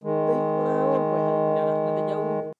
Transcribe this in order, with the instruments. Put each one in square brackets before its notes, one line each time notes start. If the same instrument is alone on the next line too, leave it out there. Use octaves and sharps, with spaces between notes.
[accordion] D#3 G#3